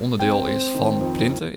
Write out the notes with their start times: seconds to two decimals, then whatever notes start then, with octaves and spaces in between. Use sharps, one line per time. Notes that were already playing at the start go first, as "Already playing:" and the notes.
0.20 C4 G5
0.47 C4
0.74 D#3
1.01 F2